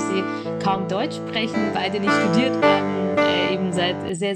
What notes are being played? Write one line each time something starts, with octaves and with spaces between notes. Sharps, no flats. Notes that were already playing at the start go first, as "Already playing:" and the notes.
Already playing: A2 E3 D4
A2 E3
A2 E3
G2 D3 E4
A2 E3 D4
G2 D3 D4
G2 D3 D4
G2 D3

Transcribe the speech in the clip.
sie kaum Deutsch sprechen, beide nicht studiert haben, äh, eben seit sehr,